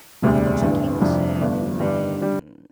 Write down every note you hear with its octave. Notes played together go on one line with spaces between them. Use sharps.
E1 D2 C3 G3 D4
A1 G2 D3
F2 C3 G3 D4
G1 G2 D3 A3 D4
G2 D3 G3 D4
D3 G3